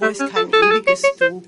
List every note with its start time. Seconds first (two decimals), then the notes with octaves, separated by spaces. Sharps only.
0.02 A3
0.20 C#4
0.36 A4
0.53 A4
0.62 G#4
0.71 A4
0.87 C#5
1.04 C#5
1.21 C5